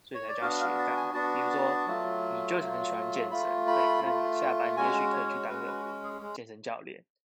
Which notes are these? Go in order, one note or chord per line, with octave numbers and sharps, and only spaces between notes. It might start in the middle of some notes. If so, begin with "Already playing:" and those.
C#5
D5
B3 D4 F#4 F5
F5
A5
G#5
B3 D4 F#4 A5
A5
F#3 A3 F4
F#3 A3 F4
A3 F4 B5
B5
A3 F4
G#3 C#4 F#4 G#5
C#5
G#3 C#4 F#4 B4
B4
F#4
G#4
G#3